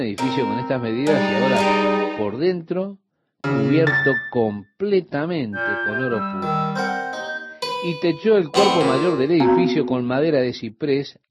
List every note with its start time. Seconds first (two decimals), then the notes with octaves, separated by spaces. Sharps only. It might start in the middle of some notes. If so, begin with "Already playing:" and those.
0.18 C4 A#4
1.07 G3 G#3 D#4 D5
1.56 G#4 B4 G5
3.44 C#3
3.87 A6
5.53 A#2 G6
5.85 C3
6.10 G3 E6
6.42 D#3 E6
6.76 C4 A#4 F#5 G6
7.13 D#2 D#4
7.62 B4
8.54 A1 B3 C4 F#5 B5
8.81 A#2
9.40 B3 C4 F#4 F5 A#5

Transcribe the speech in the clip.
edificio con estas medidas y ahora por dentro cubierto completamente con oro puro. Y techó el cuerpo mayor del edificio con madera de ciprés,